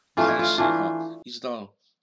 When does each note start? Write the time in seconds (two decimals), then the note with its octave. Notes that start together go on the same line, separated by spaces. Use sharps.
0.17 E3 A3 D4 F4
0.28 E4
0.39 F4
0.58 E3 A3 D4 F4